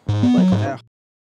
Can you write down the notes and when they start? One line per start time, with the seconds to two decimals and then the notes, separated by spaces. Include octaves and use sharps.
0.08 G#2
0.23 B3
0.37 F#3
0.52 G#2